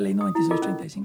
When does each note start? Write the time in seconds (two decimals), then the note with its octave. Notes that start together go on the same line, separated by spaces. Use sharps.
0.21 D#6
0.35 E4
0.51 F4 A4 A#4 D#5 D6
0.62 C#4 D#5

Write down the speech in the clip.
ley 9635.